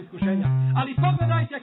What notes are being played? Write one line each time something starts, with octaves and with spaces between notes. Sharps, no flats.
G3
C3
C#3
A#2